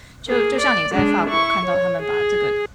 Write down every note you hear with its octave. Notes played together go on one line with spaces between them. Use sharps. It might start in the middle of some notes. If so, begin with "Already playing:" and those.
A#3 G#4
D5
G#3 D4
E4 C#6
C#5
G#4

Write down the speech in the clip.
就就像你在法国看到他们把这个